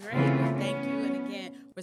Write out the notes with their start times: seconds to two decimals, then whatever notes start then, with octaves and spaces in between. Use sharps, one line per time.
0.11 C#3 E3 A3 B3 C4 F4
0.54 B3 C#4